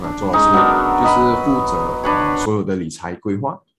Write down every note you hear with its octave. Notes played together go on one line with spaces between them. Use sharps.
D4
G#3 C#4 D#4
F#3 B3 D4 A#4
D#5 B5
D4 B4 C#5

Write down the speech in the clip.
那周老师就是负责呃所有的理财规划，